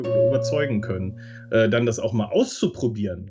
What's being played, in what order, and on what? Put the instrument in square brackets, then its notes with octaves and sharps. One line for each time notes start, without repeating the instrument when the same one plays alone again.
[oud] A#2 C#5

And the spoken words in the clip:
überzeugen können, äh, dann das auch mal auszuprobieren.